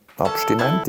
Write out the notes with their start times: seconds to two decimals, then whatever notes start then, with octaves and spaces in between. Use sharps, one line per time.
0.25 C#4 A4
0.59 E4 A4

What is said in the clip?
abstinent,